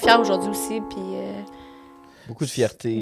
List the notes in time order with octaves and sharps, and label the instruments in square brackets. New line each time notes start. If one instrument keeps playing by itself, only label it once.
[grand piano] C#4 F4 G#4 A4 B4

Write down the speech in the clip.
fiers aujourd'hui aussi, puis... Beaucoup de fierté.